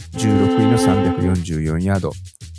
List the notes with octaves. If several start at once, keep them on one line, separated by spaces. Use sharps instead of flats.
C4 A4